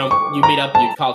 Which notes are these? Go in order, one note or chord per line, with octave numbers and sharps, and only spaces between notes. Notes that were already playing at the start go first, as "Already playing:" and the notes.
Already playing: D6
C#6
A#5
A5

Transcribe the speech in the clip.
know, you meet up. You call